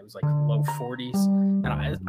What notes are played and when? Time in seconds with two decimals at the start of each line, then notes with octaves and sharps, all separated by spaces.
0.23 D3
0.68 A#5
1.14 G3
1.64 D2